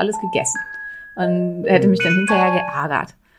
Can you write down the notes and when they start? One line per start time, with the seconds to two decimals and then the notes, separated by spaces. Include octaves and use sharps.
0.13 A5
0.55 G#6
1.23 D#5
1.64 A#4
2.00 F#6 C#7 D#7 F#7
2.27 D5 G#5 A5 C#6 G#6 D#7